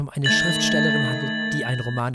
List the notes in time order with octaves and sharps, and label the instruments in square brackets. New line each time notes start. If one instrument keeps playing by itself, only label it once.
[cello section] D#3 A3 [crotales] G#6 A6 F#7